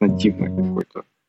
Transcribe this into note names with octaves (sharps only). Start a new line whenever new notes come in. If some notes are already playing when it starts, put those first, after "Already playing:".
F#2
F#2
F#2
F#3